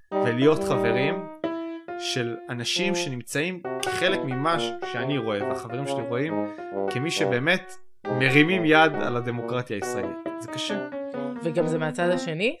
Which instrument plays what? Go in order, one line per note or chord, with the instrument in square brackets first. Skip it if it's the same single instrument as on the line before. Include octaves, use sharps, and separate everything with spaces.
[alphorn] G3 [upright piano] D#4
[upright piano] E4
[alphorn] G3
[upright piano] D#4
D#4
E4
F4
[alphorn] F3
[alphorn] C3 [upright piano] F#4
[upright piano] G4
F#4
[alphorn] B2 [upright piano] E4
[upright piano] F#4
[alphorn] A#2 [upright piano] F4
[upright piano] F#4
[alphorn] C3
[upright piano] G4
[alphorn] C3 [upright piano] F#4
[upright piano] F4
[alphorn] C#3
[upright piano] C#4
[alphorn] G#2 [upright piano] D#4
[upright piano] F4
[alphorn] G2
[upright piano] F#4
[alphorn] G2
[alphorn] G#2 [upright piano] G4
[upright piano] F#4
[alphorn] A2
[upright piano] G4
[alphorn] G#2 [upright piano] F#4
[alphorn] A#2
[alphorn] B2 [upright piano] F#4
[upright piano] E4
E4
D#4
[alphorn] C3 [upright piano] D4
[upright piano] C#4
[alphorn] C#3 [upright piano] B3
[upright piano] A#3
[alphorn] D#3 [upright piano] B3
[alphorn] F3 [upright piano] B3
[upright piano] C4